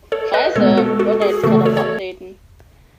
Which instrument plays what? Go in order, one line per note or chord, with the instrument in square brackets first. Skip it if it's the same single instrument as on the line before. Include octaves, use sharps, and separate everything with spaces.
[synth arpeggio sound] A4 C#5
B4 D#5
B2 G#3 B3 A4 C#5
F#4 A4
F#4 A4
G#4
C#3 E3 A3 F#4 A4
A4 C#5
C#5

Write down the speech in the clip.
Scheiße, wollten wir jetzt gerade am Updaten.